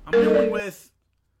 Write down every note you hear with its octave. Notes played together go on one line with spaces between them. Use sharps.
G3 A#3 D4 A#4
A4
D5